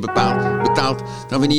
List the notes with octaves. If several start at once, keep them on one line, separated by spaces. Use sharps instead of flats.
F#4
B1 B2 G3 G4
F#4 G#4
F#4 G#4
G#4 A#4
C3